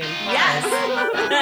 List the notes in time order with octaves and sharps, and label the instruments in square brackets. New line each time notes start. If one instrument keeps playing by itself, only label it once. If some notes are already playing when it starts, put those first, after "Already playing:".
[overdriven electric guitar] D#4 F4
B3 C4
[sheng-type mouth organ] A#4 C6
B4 D5 G5
[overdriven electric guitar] C2 E3 [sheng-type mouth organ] B4 G#5